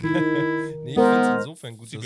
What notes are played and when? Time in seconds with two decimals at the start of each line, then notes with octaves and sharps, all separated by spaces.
0.04 D#3 E4
0.96 G#3 B3 A#4 C5